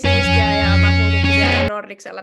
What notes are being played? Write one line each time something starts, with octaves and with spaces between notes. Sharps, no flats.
F#2 C#4
F2
E2
F2
C#4
B3